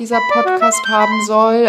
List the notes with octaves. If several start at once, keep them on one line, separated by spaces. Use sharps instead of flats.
B5
D5
F#4
E5
C6
G6
B5
C6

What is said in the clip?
dieser Podcast haben soll.